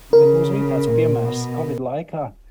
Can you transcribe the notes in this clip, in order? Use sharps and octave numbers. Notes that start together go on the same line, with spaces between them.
C#3 A#4
A#2
B2